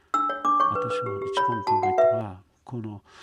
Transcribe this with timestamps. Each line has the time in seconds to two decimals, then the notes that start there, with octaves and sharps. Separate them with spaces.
0.14 D4 E6
0.29 C#5
0.45 D4 D6
0.60 C#5 C#6
0.75 B4
0.90 B4
1.06 G4
1.22 G4
1.37 C#5 B5
1.52 C#5
1.67 F#4 A5
1.82 F#4 F#5
1.98 B4 E5